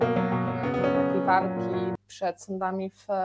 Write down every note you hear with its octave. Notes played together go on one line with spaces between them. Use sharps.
B2 A#3
F#3
B2
F#3
C#3 B3
B3
F#3
C#4
C#3 C#4
F#3
A#2
F#3
A#2
F#3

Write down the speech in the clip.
takiej walki przed sądami w